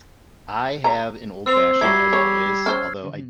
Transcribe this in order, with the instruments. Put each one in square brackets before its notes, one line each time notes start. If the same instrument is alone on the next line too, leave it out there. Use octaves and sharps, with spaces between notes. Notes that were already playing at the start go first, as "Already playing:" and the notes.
[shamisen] A#5
[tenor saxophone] C4 [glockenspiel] E6 C7 F7
[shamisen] F#3 E4 [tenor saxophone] G3 [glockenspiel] G#6 C7 G7
[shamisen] C#5
[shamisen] C#4 C5 [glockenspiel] F6